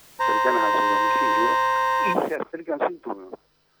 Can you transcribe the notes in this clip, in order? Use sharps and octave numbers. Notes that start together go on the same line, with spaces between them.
C5 A#5